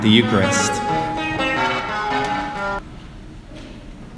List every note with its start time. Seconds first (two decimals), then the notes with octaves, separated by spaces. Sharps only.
0.22 B3
0.43 C#4
0.59 G#4
0.89 D#3
1.17 D#4
1.39 C4
1.56 A#2
1.88 G#3
2.10 B2
2.26 F#2
2.55 G3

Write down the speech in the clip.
the Eucharist.